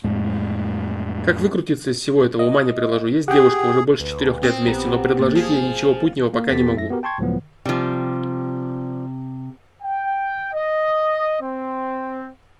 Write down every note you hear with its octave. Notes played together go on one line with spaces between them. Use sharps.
F2 A2 G#3
D#5
G4 G#4 F#5 G5
D2 B4
C4 D#6
A#1 B3 G4 A#5
G1 A2 A#3 A6
F3 G#4
C5
A#3
E2 B3 G4 A4 A6 B6
F#2 E5 A#6
B3 F#4 G4 A#4
G5 A5 C6 C#6 G#6
C#2 A2 F3 F#3 B3
C3 F3 G3
G5
D#5
C4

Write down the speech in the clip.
Как выкрутиться из всего этого, ума не приложу. Есть девушка, уже больше четырех лет вместе, но предложить ей ничего путнего пока не могу.